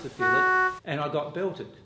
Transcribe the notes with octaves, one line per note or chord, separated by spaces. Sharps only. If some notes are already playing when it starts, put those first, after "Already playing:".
F#4